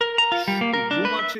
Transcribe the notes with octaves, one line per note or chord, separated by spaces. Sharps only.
A#4
A#5
F4
G3
A#3
A#4
D4
B4
E5